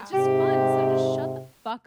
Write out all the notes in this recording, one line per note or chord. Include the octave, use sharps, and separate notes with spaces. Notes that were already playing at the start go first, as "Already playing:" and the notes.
G#2 C3 G4